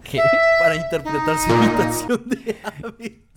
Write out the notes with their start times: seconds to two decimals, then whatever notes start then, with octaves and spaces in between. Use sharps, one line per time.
0.17 E5
1.04 D#4
1.49 A#2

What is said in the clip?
¿Qué? Para interpretar su imitación de aves.